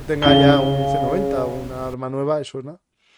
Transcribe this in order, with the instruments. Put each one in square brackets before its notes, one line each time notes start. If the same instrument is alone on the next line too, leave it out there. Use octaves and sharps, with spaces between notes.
[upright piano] C#3 G7